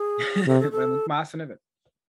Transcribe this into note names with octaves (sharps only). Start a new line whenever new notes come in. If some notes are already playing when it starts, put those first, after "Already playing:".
Already playing: G#4
C3 A4
A4
A4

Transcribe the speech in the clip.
é muito massa, né, velho?